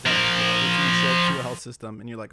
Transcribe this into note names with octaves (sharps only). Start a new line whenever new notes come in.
F3 A#4